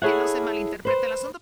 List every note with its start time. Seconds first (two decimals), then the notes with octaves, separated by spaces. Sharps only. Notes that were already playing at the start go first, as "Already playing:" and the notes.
0.02 E4 G#4 A4 C#5 E5 F#5
0.85 B4 C5